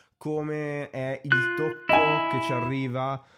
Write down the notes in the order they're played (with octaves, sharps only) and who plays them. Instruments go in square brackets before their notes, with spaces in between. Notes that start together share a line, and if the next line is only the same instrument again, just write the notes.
[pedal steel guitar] F4 F#6
[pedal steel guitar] E4 [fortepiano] D#5 G#5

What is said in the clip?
come è il tocco che ci arriva